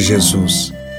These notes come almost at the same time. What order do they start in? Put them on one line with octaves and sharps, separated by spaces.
B3 C4 F#3 E3